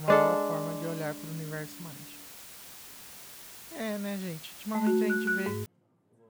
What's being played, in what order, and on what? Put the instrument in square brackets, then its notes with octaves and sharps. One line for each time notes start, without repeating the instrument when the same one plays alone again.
[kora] G#3 D4 A4
[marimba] A3
F#4
F#6
F#6
G#2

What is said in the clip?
uma nova forma de olhar para o universo mágico. É, né, gente? Ultimamente a gente vê